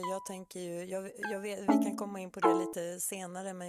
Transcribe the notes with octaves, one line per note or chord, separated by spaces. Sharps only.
B5
G#5 G6
A3 C#4 D4 E5
E4 A4 F#5 G#5 C6 E6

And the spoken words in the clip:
Jag tänker ju, jag, jag vet, vi kan komma in på det lite senare, men